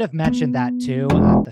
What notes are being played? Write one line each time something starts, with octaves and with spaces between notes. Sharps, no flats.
B3
E1 F2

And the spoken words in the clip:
have mentioned that too at the